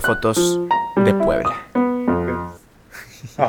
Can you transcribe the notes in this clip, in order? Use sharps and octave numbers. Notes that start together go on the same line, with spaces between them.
F#6
F3
A#5
G3
E4
D#6
B3
F2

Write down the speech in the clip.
fotos de Puebla. A